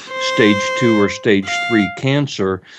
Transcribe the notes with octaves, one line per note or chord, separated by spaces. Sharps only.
C5
F5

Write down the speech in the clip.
stage two or stage three cancer,